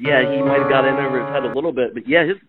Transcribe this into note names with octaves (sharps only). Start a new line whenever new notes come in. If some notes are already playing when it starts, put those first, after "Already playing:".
D3 C#5
C#5
C#6
C#3
D3 D6
G#5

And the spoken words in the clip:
yeah, he might have got in over his head a little bit, but yeah, his